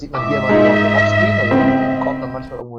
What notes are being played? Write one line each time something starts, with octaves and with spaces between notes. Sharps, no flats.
G#2 D#5 E5 D6
G#3 D#4 F4
C#3 B3 C4